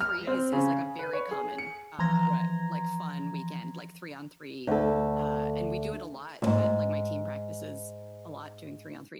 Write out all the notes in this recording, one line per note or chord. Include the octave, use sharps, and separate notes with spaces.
F6
C4
C#3
B4
C#5
G#4
C#7
E3 F3 A#5 C6 G#6 A#6
D2 A4
D2 G#2